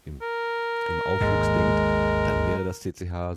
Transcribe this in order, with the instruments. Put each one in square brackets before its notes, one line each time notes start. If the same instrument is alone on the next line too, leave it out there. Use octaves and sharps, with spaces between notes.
[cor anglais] A#4
[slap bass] G#1 D#2 G#2 [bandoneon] G#3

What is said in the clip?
im, im Aufwuchs denkt, dann wäre das CCH